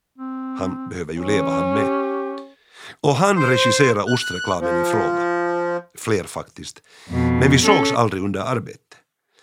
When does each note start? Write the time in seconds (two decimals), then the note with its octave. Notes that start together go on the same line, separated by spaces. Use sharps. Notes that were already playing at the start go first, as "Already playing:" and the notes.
0.18 C4
1.22 E3 C#4
1.72 G4
3.36 C5
4.07 F#6
4.60 F3
7.09 F2 B2
7.64 C#4 A4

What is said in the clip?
Han behöver ju leva han med. Och han regisserade ostreklamen i fråga. Fler faktiskt. Men vi sågs aldrig under arbete.